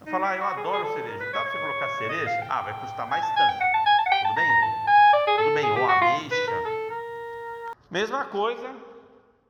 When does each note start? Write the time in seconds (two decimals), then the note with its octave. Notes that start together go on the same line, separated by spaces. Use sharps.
0.06 D#4
0.23 E4
0.40 F#4
0.56 G#4
0.64 A4
0.72 G#4
0.82 A4
1.07 A#4
1.20 B4
1.33 C#5
1.45 C#5
2.09 D#5
2.26 F5
2.42 G5
3.11 G#5
3.22 A5
3.36 G#5
3.49 G5
3.60 F#5
3.74 A5
3.86 G#5
3.98 A5
4.06 F#5
4.11 G5
4.24 A5
4.36 A#5
4.49 A#5
4.62 A5
4.87 G#5
5.13 D5
5.27 G#4
5.37 A4
5.63 G#4
5.76 G4
5.88 F#4
6.01 F4
6.31 B4
6.47 A#4
6.65 A4
6.90 A#4